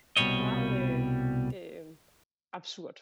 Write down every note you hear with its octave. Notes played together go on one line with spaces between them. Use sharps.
C2 B2 F3 G3 C#5 D#5